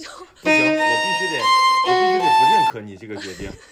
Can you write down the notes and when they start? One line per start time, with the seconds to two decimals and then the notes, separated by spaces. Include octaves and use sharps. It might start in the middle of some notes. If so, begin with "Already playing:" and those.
0.45 D#4
0.78 A#5
1.41 C6
1.86 F#4
2.21 A5